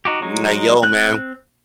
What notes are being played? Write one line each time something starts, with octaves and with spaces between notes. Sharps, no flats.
D#4 F#4 G4
F#3 G#3 D#4
C4 F#6 G6